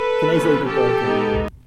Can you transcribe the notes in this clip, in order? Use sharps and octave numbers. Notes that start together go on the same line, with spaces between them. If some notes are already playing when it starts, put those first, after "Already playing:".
Already playing: A4 B4
F3 A#3 C#4
G4 A4
G#3 B3 D#4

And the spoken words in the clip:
can easily be broken.